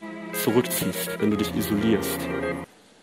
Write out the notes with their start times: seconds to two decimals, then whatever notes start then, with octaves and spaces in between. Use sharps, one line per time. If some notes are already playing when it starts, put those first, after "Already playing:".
Already playing: F3 G#3 E4
0.33 G#4 C5
0.49 A#4 C#5
0.66 C5 E5
0.82 A#4 C#5
0.95 A#4 C#5
1.06 A#4 C#5
1.20 G4 A#4
1.31 E2 C#3 F3 G#4
1.57 G4
1.81 G4 A#4
2.24 C5
2.30 G4 A#4
2.43 G#4 C5